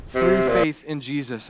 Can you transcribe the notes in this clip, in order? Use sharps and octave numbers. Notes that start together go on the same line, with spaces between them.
C3
A#2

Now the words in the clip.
through faith in Jesus.